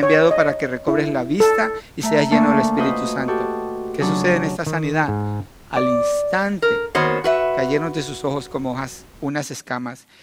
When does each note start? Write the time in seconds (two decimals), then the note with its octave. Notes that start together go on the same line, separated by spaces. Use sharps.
0.03 C#5
0.31 D#5
0.88 E4
1.40 A4
2.03 A3 E5 A#5
2.31 D2 A3 A#3 A5 C#6
2.78 F4 F#4 B4 C5 D#5 D#6
3.28 F#4 G4 A4
4.01 C#3 F#3 D4 D#4
4.67 D#3
5.08 G#2
5.76 D5
6.62 A#4
6.95 D#3 A#3 B3 F#4 C5 C#5
7.24 F#4 B4 E5